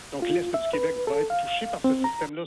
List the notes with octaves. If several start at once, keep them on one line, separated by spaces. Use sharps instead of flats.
F4
E5
B4
A4
F5
C4
A#5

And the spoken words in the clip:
Donc, l'Est du Québec va être touché par ce système-là,